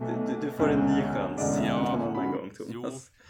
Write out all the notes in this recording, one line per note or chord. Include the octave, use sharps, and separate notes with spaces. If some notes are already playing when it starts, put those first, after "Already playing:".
Already playing: B1 B2 A3
E1 D2 D3 G#3 C#4 C#5
C#5
E1 D2 D3 G#3 C#4 D5
E5
F#5
G#5
D3 F#3 C#4 B5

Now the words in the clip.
du, du får en ny chans Ja. någon annan gång Thomas.